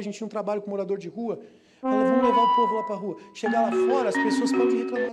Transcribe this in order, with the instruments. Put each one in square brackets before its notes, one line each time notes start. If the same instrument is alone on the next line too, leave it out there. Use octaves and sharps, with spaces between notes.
[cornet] C4
B5
[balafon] A#3
F#4
A#4
C#4
C4
F#4
B4